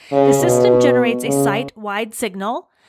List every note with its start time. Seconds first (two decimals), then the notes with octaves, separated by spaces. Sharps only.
0.12 C#3
0.40 B2
1.24 C#3